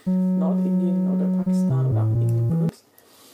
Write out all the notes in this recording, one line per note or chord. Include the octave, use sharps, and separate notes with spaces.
F#3
F#3
C3
A2
A#2
E3